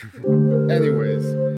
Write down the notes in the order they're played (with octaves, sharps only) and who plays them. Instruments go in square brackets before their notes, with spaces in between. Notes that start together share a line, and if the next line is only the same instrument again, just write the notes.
[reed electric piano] D3 A3 D4 G4 [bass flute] C5
[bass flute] A#4
A4
C5